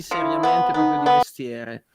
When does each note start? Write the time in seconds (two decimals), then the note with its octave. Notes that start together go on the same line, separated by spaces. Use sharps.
0.11 F3 E4
0.43 B3
0.74 B3 D#4
0.95 D4
1.06 B3